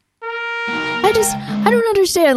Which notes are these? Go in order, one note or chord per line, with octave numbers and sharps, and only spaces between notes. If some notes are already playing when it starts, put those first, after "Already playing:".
A#4
B3 D#4
C#2 G5
D3 G#3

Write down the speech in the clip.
I just I don't understand.